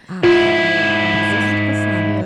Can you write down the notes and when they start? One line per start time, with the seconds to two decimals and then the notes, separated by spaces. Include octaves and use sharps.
0.23 G#2 E4 F4